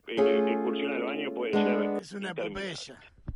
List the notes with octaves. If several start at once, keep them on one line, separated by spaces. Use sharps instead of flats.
A3 C#4 F4 G#4
G#3 B3 D4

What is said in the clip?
eh, excursión al baño puede ser... Es una epopeya.